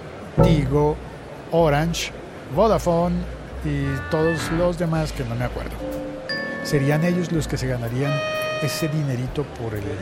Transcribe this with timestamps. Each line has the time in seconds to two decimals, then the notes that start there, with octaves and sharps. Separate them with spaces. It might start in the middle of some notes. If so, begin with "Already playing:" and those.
0.37 G#1 B2 E3 F#3 A4
3.83 F2 D4
4.23 G#3 A5
4.37 E1 C2 A#2 D3 E4
5.80 D3 C5
6.29 D#1 C#5 A6
8.04 D#5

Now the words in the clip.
Tigo, Orange, Vodafone y todos los demás que no me acuerdo. Serían ellos los que se ganarían ese dinerito por el